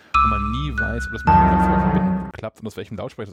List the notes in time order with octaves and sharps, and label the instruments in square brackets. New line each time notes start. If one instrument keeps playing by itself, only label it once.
[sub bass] C2 [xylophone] D6 E6 D#7
[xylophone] F#6
[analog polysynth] C2 F2 D#3 [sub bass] F#3 [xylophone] A5